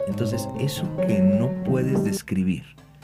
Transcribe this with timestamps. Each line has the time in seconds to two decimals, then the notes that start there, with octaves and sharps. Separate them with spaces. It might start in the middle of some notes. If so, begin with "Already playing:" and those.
Already playing: C#5
0.10 G#2
0.33 C3 C5
0.54 A3
0.77 D#3
0.98 F#3 C#5
1.21 A3
1.43 F#3
1.65 D#3
1.87 G3